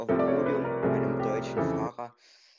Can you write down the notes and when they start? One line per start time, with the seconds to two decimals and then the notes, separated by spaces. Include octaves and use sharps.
0.09 C2 C3 F3 A3 A4
0.19 D5
0.28 C#5
0.37 C5
0.46 B4
0.64 A#4
0.83 C2 C3 F3 A3 G#4
1.20 G4
1.57 F2 C#3 E3 A4